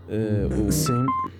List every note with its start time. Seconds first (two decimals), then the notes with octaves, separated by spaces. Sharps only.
0.24 A2
0.40 C2
0.71 D#3
0.86 E6
1.08 C6